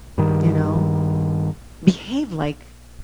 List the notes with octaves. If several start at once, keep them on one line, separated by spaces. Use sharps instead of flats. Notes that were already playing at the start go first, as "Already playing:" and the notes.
G2 D#3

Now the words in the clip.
you know, behave like